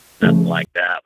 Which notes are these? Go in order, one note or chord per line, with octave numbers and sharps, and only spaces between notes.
C#3 F3 A3